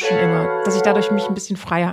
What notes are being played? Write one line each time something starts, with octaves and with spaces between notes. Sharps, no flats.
F#4 A4 B4 C#5 F5 F#5